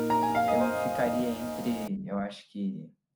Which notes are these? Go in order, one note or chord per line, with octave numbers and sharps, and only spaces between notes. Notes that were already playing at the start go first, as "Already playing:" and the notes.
Already playing: A#2 A#3 D#4 A#4
A#5
G#5
F5
D#5
C5